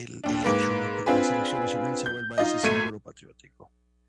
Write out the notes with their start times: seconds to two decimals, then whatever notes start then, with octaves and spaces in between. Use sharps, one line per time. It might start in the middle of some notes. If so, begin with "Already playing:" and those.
0.24 D#2 D4
0.45 G#2 A#3 B4
1.06 C4 D4 F4 G#4 B4
2.06 G6
2.38 D#4 F4 D#5
2.63 G#1 A3 G#6 C#7 D#7